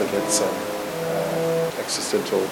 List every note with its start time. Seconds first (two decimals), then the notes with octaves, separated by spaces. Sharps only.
0.09 G#2 E4
0.47 G#2
0.85 E3
1.23 E3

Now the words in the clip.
against some uh, existential